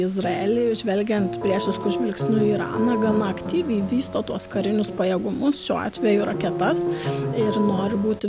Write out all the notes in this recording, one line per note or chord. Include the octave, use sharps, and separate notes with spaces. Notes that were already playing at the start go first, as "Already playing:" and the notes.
A#2
A#2
A2
F#3
F3
C#3
A#2
A2
F#2
F2
F#2
F#2
A#2
F#3
F3
F#3
D#3
F3
F3
D#3
C#3
C3
A2
F2
F#2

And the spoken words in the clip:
Izraelį, žvelgiant priešiškų žvilgsnių į Iraną, gana aktyviai vysto tuos karinius pajėgumus, šiuo atveju raketas, ir nori būti